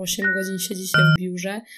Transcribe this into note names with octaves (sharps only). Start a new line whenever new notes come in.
F#6 A#6
D#3 F6